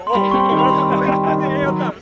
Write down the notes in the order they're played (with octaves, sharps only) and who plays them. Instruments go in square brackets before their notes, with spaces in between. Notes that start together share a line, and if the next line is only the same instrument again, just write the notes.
[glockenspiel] C6
[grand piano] G3 [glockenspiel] B5
[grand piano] C4 [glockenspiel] C#6
[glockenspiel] C6
[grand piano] D#3
[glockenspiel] B5
C6
[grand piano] D#3
G3
C4
D#3
D#3
F#3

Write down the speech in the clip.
Ó, a câmera tá correndo também, hein, Otávio?